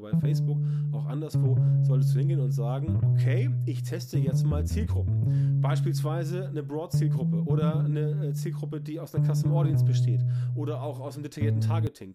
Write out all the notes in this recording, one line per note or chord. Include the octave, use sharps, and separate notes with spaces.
E3
D3
C#3
B2
C#3
G2
A2
B2
C#3
E3
D3
E2
E2
F#2
A2
D3
C#3
D3
E3
D3
E3
D3
D3
D3
C#3
B2
A2